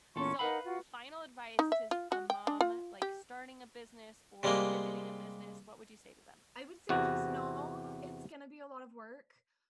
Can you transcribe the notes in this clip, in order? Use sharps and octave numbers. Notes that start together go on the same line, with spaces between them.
E2 A#2 C#4 A4 C6 C#6
D#4 A#4 B4 F5 F#5 B5
F4 F#4
D#4
E5
F4
F#4
G5
D4
F4
G4
C3 G3 G#3 A#3
E2 C3 F#4